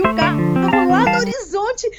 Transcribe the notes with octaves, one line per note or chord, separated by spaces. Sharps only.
A3 C5 E5
D3 D5 F5
F3
C4
A#5
C4 F5 A5
E3
G3 F5 A5